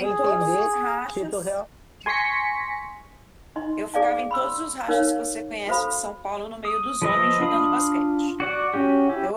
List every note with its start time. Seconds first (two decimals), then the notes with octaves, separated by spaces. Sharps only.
0.03 G#4
2.06 G#5 C6 C#6 A#6 B6 C#7
3.56 D#4 D#5 C6
3.94 G#4 D5 F5 A5
4.31 B5 C6 E6
4.88 D#4 A#4 C#5 F5
5.67 F#4 A4 C5 F5 B5
6.65 D#6
7.02 F3 B4 D#5 E5
7.41 D4 F4 B5 D#6
8.40 F#4 D5 F#5
8.74 C#4 F#4 G4
9.09 E4 G4